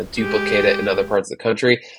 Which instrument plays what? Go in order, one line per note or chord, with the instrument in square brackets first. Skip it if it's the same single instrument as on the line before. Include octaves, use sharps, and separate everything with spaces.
[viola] G#3 G4